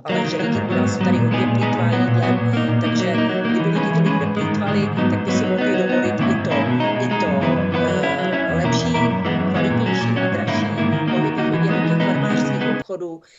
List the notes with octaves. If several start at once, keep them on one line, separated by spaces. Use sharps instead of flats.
F#3 A#3
D#3
F#3
A#3
G#2
F#3 B3
G#2
F#3 B3
A#2
G#3 B3 D#4 G#4
A#2
G#3 B3 D#4 G#4
A#2
F#3 B3 F#4
A#2
F#3 B3 F#4
A#2
A#3 D#4
A#2
A#3 D#4
F#3
A#3 D#4
F#3
A#3 D#4
E3
G#3 C#4 G#4 B4
E3
G#3 C#4 G#4 B4
G#2
D#3 G#3
G#2
D#3 G#3
G#2
F#3 B3 D#4
G#2
F#3 B3 D#4
F#3
B3 D#4
F#3
B3 D#4
G#2
D#3 A#3 C#4 E4
G#2
D#3 A#3 C#4 E4
B2
G#3 D#4
B2
G#3 D#4
F#2
E3 B3 E4 B4
F#2
E3 B3 E4 B4
F#3
C#4 E4
F#3
C#4 E4
E2
B2 A#3 E4 A#4
E2
B2 A#3 E4 A#4
F#2
E3 G#3 B3
F#2
E3 G#3 B3
A#2
F#3 C#4
A#2
F#3 C#4
G#2
D#3 A#3 E4
G#2
D#3 A#3 E4
D#3
A#3 D#4 F#4
D#3
A#3 D#4 F#4
E3
G#3 B3 D#4
E3
G#3 B3 D#4
C#3
G#3 B3 D#4
C#3
G#3 B3 D#4